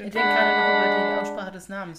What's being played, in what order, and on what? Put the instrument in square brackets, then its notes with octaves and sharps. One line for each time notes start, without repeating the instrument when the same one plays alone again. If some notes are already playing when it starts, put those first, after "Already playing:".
[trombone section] G#3 D4 [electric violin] F#5 B5